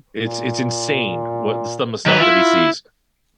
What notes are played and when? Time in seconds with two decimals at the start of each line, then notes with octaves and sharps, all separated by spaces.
0.16 A#2
2.06 D#3 F#3 B4
2.20 E4 F4